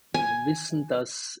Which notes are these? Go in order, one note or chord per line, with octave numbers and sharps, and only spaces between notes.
G#5